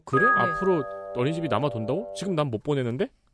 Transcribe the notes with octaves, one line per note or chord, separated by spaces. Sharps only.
G2 D#6 G#6